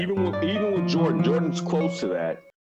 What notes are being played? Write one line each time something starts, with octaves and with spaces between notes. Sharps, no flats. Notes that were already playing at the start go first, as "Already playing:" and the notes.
G2
D5
D#5
F3
E3
F3
C#5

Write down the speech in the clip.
even with even with Jordan. Jordan's close to that,